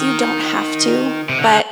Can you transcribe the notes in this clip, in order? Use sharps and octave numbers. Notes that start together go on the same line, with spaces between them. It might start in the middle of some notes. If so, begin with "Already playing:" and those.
Already playing: D#3
C3
D3